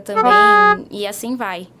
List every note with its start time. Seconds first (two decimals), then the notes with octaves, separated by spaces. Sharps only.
0.16 A4
0.23 B3
0.30 G#4